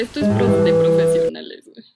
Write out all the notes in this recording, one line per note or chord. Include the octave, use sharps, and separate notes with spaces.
G#3
A2
G3
E3